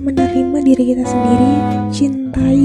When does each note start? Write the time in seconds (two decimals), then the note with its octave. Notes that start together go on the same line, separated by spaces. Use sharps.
0.17 F4
1.04 G#2 B3 C#4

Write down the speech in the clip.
menerima diri kita sendiri mencintai